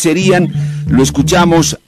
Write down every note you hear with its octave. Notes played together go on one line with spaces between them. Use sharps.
D3 G3
D3
D2 D#3
D3
D2 D#3
F#3
D#3